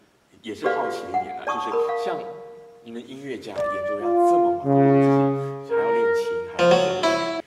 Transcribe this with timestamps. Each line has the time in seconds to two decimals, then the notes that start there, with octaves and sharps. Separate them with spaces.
0.64 F#4 G4 A4 B4 D5 F5
0.85 F4
1.14 F#5
1.47 D5 A5 C#6 D#6
1.72 A#4 B5
1.89 F5
3.57 D5
4.02 F4
4.65 C#3
5.70 A#4
6.59 F3
6.71 F#3
7.03 E4